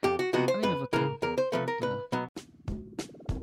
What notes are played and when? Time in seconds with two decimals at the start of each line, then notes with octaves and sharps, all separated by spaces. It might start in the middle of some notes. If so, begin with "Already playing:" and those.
0.04 F2 G4
0.19 F#4
0.33 C3 F3 G#3 B3 F#4
0.48 C5
0.63 F2 B4
0.93 C#3 E3 A#4
1.22 E2 A#4
1.38 C5
1.52 C3 F3 A3 B4
1.68 A#4
1.82 C2 B4
2.12 B2 F#3 B3